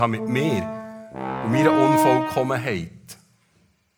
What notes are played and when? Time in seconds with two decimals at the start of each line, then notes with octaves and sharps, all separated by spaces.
0.15 A3
1.12 C2
1.51 D#4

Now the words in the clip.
haben mit mir und meiner Unvollkommenheit.